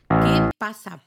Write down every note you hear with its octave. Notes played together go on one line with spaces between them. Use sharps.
A1